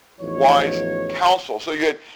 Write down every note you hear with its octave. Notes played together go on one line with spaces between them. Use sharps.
A1 E2 F3 D#4 C#5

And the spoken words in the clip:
Wise counsel. So you had